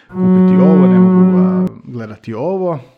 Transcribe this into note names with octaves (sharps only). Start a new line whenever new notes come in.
F#3